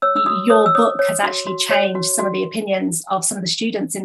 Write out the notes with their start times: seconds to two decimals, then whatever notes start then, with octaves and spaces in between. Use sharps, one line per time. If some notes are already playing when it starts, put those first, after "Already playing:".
0.02 C#5 E6
0.16 E6
0.26 F#4 D#6
0.50 C#5 D#6
0.66 E6
0.75 C#5 D#6
0.99 C#5
1.23 F#4
1.47 F#4
1.71 C#5
1.95 F#4
2.19 F#4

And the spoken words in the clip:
your book has actually changed some of the opinions of some of the students in